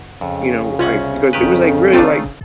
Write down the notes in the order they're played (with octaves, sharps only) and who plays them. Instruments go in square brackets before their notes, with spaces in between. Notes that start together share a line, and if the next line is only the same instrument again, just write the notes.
[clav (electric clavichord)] F2 [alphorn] C#3
[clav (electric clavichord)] C2 C#4 F#5 [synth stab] F4
[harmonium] F2 [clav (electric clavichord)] D#3 G4 B4
[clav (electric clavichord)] D#3 A3 F4 [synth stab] C4 D4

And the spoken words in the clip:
you know, like, because it was like really like,